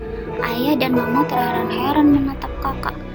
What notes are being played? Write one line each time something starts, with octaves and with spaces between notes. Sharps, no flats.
E1
E3 A4
B4
E3
E3
B4
E3
B5
E1
F#5
A1 F#4
A2 F#4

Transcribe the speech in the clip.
Ayah dan mama terheran-heran menatap kakak.